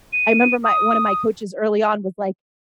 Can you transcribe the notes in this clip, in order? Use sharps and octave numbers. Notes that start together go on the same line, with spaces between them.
D#7
D#6